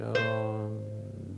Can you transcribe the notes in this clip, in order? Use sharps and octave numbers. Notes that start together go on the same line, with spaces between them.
C5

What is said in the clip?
Og